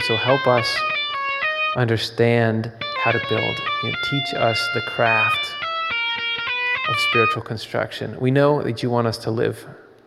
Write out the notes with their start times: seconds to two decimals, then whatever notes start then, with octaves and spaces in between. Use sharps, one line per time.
0.01 B4
0.29 C5
0.58 C#5
0.76 D#5
0.90 D#5
0.95 D5
1.13 C#5
1.42 D#5
2.82 D5
2.96 C5
3.10 C#5
3.24 C#5
3.38 C#5
3.66 D5
3.94 F5
5.06 D#5
5.34 D5
5.62 E5
5.91 A#4
6.18 A#4
6.38 A#4
6.47 B4
6.75 C5
6.84 D#5
6.94 D5
7.12 D#5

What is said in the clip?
So help us understand how to build. You know, teach us the craft of spiritual construction. We know that you want us to live